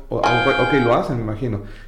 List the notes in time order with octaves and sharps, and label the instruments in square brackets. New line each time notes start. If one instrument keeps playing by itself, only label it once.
[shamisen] E3 F3 [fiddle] F5 G5 [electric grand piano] G#5 [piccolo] F6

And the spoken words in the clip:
o- ok, lo hacen, me imagino.